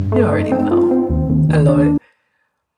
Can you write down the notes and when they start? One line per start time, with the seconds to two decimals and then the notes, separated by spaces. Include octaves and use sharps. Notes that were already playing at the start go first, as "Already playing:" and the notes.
Already playing: G2
0.12 A3
0.32 D#4
0.52 C4
0.71 F4
0.91 C4
1.10 D#2
1.29 D#2
1.49 D#2
1.69 D4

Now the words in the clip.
You already know. I love it.